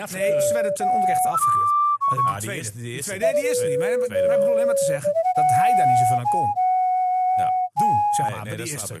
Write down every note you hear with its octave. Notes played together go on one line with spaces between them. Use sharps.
D5
F#5
E6
D6
C#6
C#6
E5
D5
B4
C#5
D5
E5
F#5
F#5
G#5
F#5
G#5